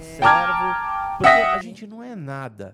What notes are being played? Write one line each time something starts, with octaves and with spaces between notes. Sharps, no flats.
G5 A5 A#5 D6 F6 G#6
E5 F#5 G5 D#6 A#6 B6